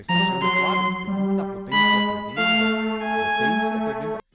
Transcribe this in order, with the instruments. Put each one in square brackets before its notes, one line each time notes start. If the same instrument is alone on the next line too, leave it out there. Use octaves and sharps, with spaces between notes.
[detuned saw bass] F3 [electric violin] A#5
[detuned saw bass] G3
F#3
[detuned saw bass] F#3 [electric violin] C6
[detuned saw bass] G3
[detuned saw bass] G#3 [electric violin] B5
[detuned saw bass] A3 [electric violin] F5
[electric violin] G#5